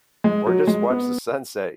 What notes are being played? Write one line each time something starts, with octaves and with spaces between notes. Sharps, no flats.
G#3
F#3
G#3
B3